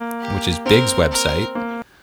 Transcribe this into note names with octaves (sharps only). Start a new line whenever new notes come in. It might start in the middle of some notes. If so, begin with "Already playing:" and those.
Already playing: A#3
G4
C4 A#4
A#4
A#3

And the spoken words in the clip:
which is Big's website,